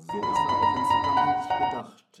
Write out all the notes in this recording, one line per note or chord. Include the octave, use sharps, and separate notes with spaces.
A#5
B5
A#5
B5
A#5
B5
A#5
B5
F#5 A#5
F#5 A#5
A#5